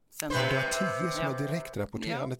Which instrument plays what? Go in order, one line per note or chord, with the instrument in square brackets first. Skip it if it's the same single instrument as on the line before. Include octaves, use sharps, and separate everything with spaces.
[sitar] C3 B4 C5